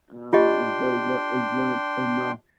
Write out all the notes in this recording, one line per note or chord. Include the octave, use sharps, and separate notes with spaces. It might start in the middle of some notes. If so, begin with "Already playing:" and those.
D4 F4 G4 D#5 G5 C6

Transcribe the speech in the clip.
Um, he's very he's learnt from uh,